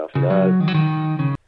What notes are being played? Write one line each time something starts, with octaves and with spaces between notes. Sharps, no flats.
C#3
F#3
D#3
F#3
D#3
C#3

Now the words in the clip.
Al final,